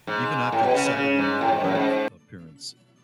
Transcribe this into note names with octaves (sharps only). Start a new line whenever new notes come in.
G#2
A2
B2
C#3
C#3
C#3
G#2
A2
G#2
F#2
G#2